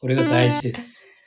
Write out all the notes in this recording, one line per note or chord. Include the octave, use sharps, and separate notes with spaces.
E4
D4
E4
D4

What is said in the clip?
これが大事です。